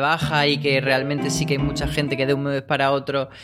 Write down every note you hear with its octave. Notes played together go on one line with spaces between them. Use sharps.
D3 A#3
A4 C#5 E5
D#3 F3 A3 C4 E4 G4
D#2 D3 A3 C4 D#4
F2
E4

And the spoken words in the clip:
baja y que realmente sí que hay mucha gente que de un mes para otro